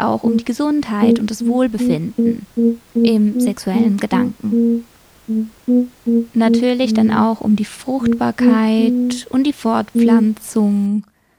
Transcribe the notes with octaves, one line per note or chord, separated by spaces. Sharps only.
A#3
A#3
A#3
B3
A#3
A#3
A#3
B3
A#3
B3
A#3
A3
B3
A#3
A#3
A3
A#3
B3
B3
A#3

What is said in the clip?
auch um die Gesundheit und das Wohlbefinden im sexuellen Gedanken. Natürlich dann auch um die Fruchtbarkeit und die Fortpflanzung